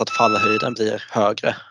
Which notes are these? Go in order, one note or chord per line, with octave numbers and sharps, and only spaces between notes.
E6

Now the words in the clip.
att fallhöjden blir högre.